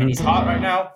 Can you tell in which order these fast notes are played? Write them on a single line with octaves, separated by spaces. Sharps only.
E3 A2 E2